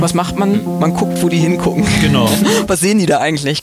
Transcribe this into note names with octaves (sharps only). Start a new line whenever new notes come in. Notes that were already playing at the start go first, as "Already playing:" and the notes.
Already playing: F3 F4
C4
F3
C4
F3
G#3
D4
G#3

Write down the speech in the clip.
Was macht man? Man guckt, wo die hingucken. Genau. was sehen die da eigentlich?